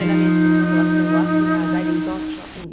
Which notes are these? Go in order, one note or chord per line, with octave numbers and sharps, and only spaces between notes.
F3 D#4